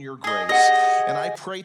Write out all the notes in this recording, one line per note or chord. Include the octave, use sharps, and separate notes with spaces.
G#4 D#5
G4 G#4 D#5 F#5